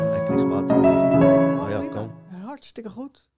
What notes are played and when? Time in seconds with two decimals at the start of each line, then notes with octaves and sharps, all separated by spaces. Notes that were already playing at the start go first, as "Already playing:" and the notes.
Already playing: A2 E3 C#5
0.29 C#3 F#3
0.70 C#3 F#3 D#5
0.84 E5
1.11 C#3 E3 E5
1.21 C#5